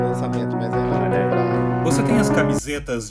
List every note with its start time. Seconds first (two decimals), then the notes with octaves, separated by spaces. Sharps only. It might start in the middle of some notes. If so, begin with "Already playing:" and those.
Already playing: B2 F#3 B3
0.13 B2
0.32 B2
0.53 F#3
0.73 B2
0.92 F#3
1.11 B3
1.32 F4
1.51 B2
1.71 F#3
1.91 C#3
2.10 G#3
2.30 D4